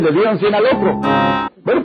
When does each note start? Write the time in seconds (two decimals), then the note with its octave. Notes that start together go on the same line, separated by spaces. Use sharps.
0.71 C#2 A5
1.03 G#1 C#3 C4 C#4 D#4 D#5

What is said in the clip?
le dieron 100 al otro. Bueno,